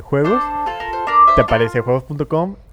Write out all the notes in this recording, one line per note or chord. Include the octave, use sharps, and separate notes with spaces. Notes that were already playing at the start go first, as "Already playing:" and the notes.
D4 A4 C5
F4 A4
A#4
C5
D4 A#4 D5
C5 E5
F4 A4 A#4 D5